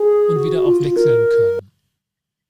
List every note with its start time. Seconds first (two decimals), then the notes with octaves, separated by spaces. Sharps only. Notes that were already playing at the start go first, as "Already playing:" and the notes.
Already playing: G#4
0.36 F#4
0.65 F4
0.96 A#4